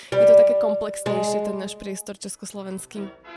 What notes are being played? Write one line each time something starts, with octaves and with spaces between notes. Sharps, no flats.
G3
G#3